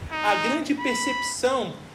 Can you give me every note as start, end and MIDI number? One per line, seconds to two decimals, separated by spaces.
0.12 0.61 63
0.79 1.32 83